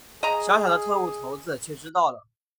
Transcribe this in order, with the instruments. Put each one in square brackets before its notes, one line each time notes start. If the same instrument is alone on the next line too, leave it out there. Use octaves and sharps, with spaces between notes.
[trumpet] G#4 [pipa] D#5 A#5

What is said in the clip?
小小的特务头子却知道了。